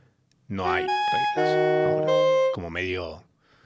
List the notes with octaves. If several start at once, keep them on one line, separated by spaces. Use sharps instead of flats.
F#4
G#5
D#3 F#4
C5